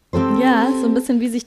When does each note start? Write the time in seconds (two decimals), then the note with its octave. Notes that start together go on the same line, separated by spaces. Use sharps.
0.13 C4 G4 A4 C5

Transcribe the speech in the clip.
Ja, so ein bisschen wie sich